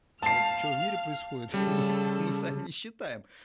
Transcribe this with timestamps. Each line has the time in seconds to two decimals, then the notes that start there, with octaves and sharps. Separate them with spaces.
0.22 F5 A5 F6 C7
1.54 C#3 G3 A4